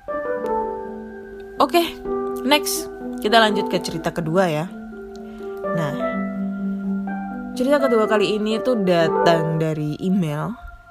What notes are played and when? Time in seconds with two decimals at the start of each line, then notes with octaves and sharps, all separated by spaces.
0.08 D5
0.14 D4
0.25 B4
0.37 A3
0.44 A4
0.61 G4
0.85 A3
1.10 G4
1.33 G4
1.57 B3
1.81 G4
2.05 B3 G4
2.29 B3
2.52 G4
2.76 E4
3.01 B3
3.24 G4
3.49 B3 A4
3.72 E4
3.96 E4
4.20 A3
4.44 A3
4.68 A3
4.92 G4
5.16 A3
5.40 G4
5.64 G3 D5
5.88 B3
6.00 E5
6.12 G3
6.36 G3
6.59 G3
6.84 G3
7.07 D4 G5
7.31 B3
7.55 B3
7.79 B3 E5
8.04 G4
8.27 G4
8.50 G4 D5
8.75 G4
8.99 G3 G4
9.08 A4
9.15 B4
9.22 E4 D5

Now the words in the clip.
Oke, next kita lanjut ke cerita kedua ya. Nah, cerita kedua kali ini tuh datang dari email